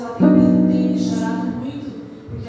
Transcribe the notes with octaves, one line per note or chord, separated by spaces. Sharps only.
F#3 B3 D4 D#4